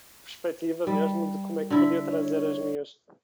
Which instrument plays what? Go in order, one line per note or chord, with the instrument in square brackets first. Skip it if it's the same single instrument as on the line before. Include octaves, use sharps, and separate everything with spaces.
[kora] G3
D3 E4
[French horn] C#5